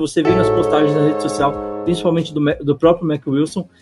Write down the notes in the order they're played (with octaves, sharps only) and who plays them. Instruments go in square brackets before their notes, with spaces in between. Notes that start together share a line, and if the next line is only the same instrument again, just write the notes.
[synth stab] A1 E4 F#4 [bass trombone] G#2 [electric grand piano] A4 [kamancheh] C#5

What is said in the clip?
Você vê nas postagens na rede social, principalmente do, do próprio Mac Wilson,